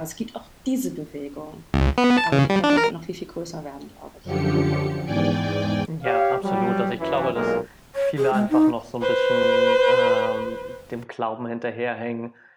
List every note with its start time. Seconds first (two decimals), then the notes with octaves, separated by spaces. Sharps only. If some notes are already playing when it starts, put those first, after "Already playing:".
1.74 C#2
1.98 B3
2.17 A5
2.32 C#3
2.50 G3
2.64 D4
2.77 A#4
4.24 F#2 D3 F3 G4 C#7
5.04 E2 G#2 D5 G5 G#5
6.03 G4 C#5 F5
6.43 F#3 G3
6.99 F#2 E3
7.33 B1 A#2 G#3 A#3 A#4
7.95 C#5
8.17 G#4
8.33 G#3
8.50 D#4
9.01 B4 C5